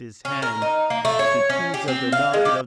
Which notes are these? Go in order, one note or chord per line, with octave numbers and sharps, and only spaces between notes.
C#4
A#4
D#4
A#3
A3
C#5
C#4
G4
C4
F5
G#3
G4